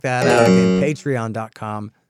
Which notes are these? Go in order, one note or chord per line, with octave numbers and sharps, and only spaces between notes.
E2
B2
A#2
F#2